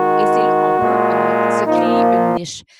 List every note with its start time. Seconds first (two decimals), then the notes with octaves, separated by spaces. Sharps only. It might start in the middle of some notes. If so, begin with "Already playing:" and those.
Already playing: D#3 G#3 F#4
0.78 A#2 G#3
1.67 A#2 F3 A#3 D#4